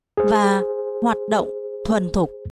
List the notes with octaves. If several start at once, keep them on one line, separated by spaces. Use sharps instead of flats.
G#4 C5